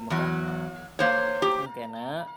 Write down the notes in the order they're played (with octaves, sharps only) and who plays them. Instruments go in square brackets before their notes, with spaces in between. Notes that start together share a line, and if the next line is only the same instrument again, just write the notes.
[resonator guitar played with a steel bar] E2 F#3
A#3 C5 C#5
G4